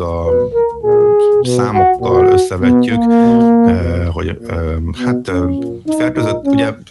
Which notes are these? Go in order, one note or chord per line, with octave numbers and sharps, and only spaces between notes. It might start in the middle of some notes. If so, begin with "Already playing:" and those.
B2 B4
A#4
A#2 G#4
B2
F#4
A#2 F#4
B2 B3
A#3
B2
B2
A#2
B2 B3
C#4
A#2
D#4
A#2 D#4
C#4